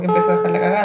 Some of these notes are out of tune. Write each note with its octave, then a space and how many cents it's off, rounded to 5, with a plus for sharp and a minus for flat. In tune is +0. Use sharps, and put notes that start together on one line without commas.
A4 -40 A5 -45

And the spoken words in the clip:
que empezó a dejar la cagada,